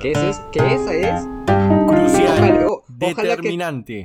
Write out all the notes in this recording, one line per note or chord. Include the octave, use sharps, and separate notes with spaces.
D3
C3 G#4
F2
G2 G4
D#4
D#4
F4
G4
G#2 F4
D#4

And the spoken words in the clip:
Que, ese es, que esa es, Crucial. ojalá- o- ojalá que- determinante.